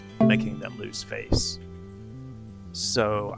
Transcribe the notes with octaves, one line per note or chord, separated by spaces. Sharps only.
C3 A3